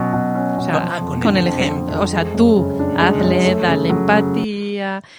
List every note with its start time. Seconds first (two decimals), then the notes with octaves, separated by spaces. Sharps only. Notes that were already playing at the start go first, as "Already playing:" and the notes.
Already playing: B2 F#3 C#4
0.13 B2
0.35 C#4
0.58 B2
0.80 F3
1.01 F2
1.25 D3
1.45 F2
1.69 F3
1.90 F2
2.13 G#3
2.34 F#2
2.56 C#3
2.79 D4
3.01 G#3
3.24 F#2
3.46 A3
3.67 C#3
3.90 F#3
4.11 C#3